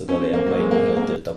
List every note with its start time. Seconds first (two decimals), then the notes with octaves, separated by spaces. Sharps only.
0.09 C#4
0.21 C4
0.33 A#3
0.46 F#3
0.59 G#3
0.71 A#3
0.97 A#3